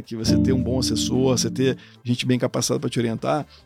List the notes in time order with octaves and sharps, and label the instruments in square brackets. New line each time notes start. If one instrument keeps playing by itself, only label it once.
[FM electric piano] E2 A2 F3 A3 D4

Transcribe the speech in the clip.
Que você ter um bom assessor, você ter gente bem capacitada para te orientar,